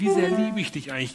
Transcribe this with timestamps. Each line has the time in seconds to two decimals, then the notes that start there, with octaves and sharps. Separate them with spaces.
0.05 G4
0.14 F4
0.23 F#4
0.31 A3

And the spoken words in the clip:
Wie sehr liebe ich dich eigentlich?